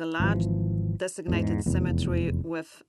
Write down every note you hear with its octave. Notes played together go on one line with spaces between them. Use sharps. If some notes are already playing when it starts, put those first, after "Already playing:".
G#1 E3 F3
E2 G#2
F1 E2